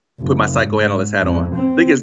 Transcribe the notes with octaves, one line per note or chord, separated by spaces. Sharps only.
F#1
G#2
F2
C4